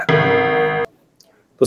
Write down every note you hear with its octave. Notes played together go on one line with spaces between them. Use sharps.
G#1